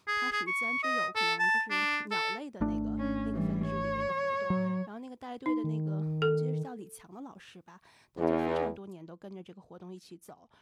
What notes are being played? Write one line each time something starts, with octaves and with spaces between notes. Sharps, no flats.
G#4
G#4
C#6
D#5
A4
A5
D4
A4
G#1 A3 D4
C#4
E3 G3
C#5
F#3
D#4
D#3
A4
E2